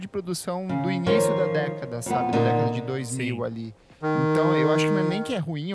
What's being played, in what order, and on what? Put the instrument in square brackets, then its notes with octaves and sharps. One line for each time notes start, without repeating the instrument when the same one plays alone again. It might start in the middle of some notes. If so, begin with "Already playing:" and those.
[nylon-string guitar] C#3
D#3 F3 A#4 C#5
F2 B3
A#2 D3 D#4
[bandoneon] D#3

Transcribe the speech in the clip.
de produção do início da década, sabe? Da década de 2000 Sim. ali. Então, eu acho que não é nem que é ruim